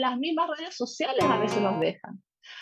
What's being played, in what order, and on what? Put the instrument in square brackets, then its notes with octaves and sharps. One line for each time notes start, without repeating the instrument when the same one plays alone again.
[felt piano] C3 F#3 [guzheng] G#3
[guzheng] A#3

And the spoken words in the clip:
las mismas redes sociales a veces nos dejan.